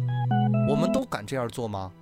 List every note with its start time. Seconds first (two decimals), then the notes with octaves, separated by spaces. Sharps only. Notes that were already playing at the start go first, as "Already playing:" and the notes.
Already playing: B2
0.09 G#5
0.31 G#3 F#5
0.54 E5
0.76 B3